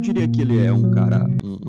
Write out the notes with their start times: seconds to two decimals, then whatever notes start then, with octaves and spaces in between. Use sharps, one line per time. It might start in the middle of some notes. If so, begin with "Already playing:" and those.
Already playing: A#3
0.19 A#2
0.50 A#2
0.84 F#3
1.15 C3